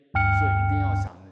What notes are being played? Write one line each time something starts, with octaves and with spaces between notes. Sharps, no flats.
D2 G2 G5 F6 C#7